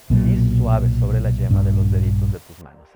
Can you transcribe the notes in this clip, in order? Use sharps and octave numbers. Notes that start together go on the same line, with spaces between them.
B1 A#2 C#3 F#3
A#1 G2